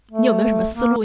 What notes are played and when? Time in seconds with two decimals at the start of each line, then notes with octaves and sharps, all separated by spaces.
0.11 A3
0.75 A#3